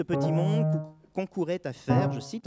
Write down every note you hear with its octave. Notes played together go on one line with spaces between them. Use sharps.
C#3
D#3
B2
C#3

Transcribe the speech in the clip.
petit monde concourait à faire, je cite